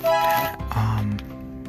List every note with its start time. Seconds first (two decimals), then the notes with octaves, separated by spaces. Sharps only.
0.03 E5
0.07 B5
0.10 G#5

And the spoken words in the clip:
um